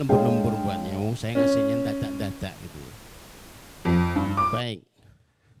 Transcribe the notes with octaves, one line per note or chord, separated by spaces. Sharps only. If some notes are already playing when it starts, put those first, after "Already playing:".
G#3 D4 A4 C#5 F5 G5
C#4
F2
G2
D6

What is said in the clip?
lembur-lembur buatnya. Wong saya ngasihnya dadak-dadak gitu ya. Baik.